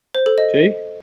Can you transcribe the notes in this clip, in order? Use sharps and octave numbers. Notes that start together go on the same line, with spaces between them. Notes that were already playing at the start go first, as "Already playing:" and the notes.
C5
A4
D#5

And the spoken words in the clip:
¿Sí?